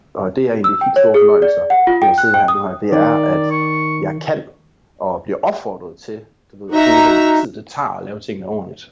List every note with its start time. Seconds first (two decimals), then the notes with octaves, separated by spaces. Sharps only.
0.64 E6
0.81 G5
0.96 C#5
1.14 G#4
1.42 D5
1.70 F#5
1.87 F4
2.02 G5
2.18 F#6
2.34 G5
2.48 D#6
2.92 D#3 D5
3.51 C#6
6.72 D#4 F#4 E5 A#5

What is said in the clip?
Og det er egentlig helt store fornøjelser ved at sidde her nu her, det er, at jeg kan og bliver opfordret til du ved, at bruge den tid, det tager at lave tingene ordentligt.